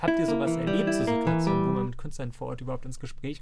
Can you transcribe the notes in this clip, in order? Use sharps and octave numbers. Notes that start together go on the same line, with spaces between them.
E4
A#3
E3
G3
E4
A#3
E3
G3